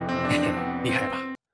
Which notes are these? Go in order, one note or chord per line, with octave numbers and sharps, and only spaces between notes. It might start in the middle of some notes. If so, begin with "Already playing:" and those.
Already playing: F2 C3 E3
C4
D4
C4
B3
C4